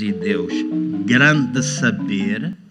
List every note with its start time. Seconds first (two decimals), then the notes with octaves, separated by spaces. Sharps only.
0.08 G#3 A4
0.21 A4
0.29 D4 G#4
0.50 B3 D#4
0.71 F3 D#4
0.93 G3 D4
1.14 D3
1.35 B3
1.56 D3
1.78 F#3
1.99 C#4
2.20 A3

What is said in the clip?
e Deus. Grande saber,